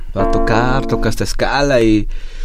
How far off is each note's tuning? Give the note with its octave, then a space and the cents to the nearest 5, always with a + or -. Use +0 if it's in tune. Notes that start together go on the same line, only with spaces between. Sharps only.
A#3 -45 C#4 +0 F4 -40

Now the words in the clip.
va a tocar, toca esta escala y